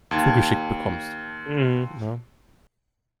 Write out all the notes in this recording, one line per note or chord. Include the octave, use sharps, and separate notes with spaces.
D#2 A5 G#6